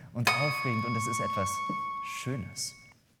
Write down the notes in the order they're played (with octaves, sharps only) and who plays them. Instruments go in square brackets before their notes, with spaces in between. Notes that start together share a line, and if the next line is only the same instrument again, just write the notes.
[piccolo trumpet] C#6 [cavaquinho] D#6 [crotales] C#7